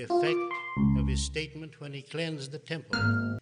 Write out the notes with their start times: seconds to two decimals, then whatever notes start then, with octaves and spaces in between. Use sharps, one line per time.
0.10 F4
0.27 D6
0.51 C6
0.77 C#2
2.93 G#1 A#3 F6